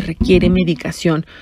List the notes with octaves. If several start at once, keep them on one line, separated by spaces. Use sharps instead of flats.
B3
G#3
A3
B3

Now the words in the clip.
requiere medicación